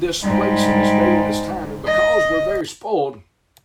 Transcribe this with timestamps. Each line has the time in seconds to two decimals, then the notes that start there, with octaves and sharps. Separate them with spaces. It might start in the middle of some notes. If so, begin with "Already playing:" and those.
0.23 G#2 G3
1.86 D#5